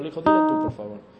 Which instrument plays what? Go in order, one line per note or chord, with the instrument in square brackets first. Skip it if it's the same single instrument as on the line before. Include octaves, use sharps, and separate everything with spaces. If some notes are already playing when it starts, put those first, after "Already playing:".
[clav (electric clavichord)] D#4